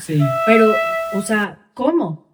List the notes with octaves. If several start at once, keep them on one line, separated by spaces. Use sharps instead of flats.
E5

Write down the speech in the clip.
Sí. Pero, o sea, ¿cómo?